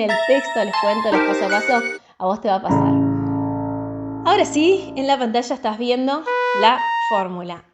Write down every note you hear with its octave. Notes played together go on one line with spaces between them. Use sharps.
E5 A#5 A6 A#6
G#5 A5 C6
D#4 G4 A#4 C5
F#6 C#7
A1 C#3 A#5 B5
B4
A#5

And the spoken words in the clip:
el texto les cuento los paso a paso, a vos te va a pasar. Ahora sí, en la pantalla estás viendo la fórmula